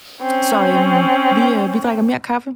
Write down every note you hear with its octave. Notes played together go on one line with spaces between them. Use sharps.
C4 C#4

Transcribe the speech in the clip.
Så øhm, vi, øh, vi drikker mere kaffe.